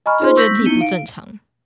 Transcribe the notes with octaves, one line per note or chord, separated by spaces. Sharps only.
D#5 G#5 A#5 B5 C#6 F6
D#4 F4 G#4 C5 C6
C#6 E6 G6 A#6 B6 F#7
D#4 E4 C#7 D#7 G7
F5 D7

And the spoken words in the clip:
就会觉得自己不正常，